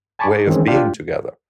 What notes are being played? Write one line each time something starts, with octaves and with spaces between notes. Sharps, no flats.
G#5 A5 B5 C#6 D6
D#4
D#3 E3 G#3 C4 C#4
D4 F4 G4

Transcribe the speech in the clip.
way of being together.